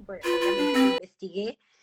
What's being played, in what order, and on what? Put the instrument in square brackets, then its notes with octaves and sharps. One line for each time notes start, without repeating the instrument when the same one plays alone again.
[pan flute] F4 [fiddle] B4
[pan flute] F4
D4
C4